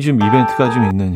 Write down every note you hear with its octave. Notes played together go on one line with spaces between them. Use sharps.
G4 A4
G#4 A#4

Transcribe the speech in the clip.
좀 이벤트가 좀 있는